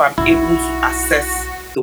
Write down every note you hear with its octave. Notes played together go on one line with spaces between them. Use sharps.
B1 E4 F#4